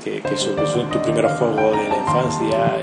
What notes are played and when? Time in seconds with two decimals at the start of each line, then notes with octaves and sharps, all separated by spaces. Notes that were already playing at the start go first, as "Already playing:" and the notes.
0.25 D3 C5
0.41 G3
0.57 D#2 D5
0.74 D3
0.91 D4 D#5
1.08 D#2
1.23 D3 F5
1.41 D3
1.58 D4 G5
1.73 D4 A#5
1.91 G3 A5
2.07 D#2 C6
2.24 D#2
2.40 G3
2.56 G3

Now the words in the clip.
que, que, eso, que son tus primeros juegos de la infancia